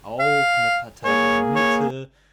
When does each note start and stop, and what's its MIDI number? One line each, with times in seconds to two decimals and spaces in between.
0.20 0.78 77
1.05 1.87 58
1.05 1.87 68
1.05 1.39 73
1.56 1.76 73